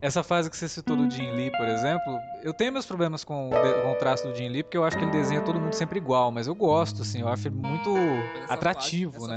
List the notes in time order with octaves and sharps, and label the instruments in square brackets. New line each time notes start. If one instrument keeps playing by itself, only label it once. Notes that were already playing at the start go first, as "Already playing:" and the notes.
[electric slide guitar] B3
C#5
F5
[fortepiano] A4 D#5 [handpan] B4 D5
[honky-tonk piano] F2 D#5 [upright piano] G3 A#6 [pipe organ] A3
[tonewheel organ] G#2
[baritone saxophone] A#3
[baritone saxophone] E3 [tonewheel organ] A#4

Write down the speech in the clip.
Essa fase que você citou do Jim Lee, por exemplo, eu tenho meus problemas com o, de- com o traço do Jim Lee, porque eu acho que ele desenha todo mundo sempre igual, mas eu gosto, assim, eu acho ele muito atrativo, fase, né?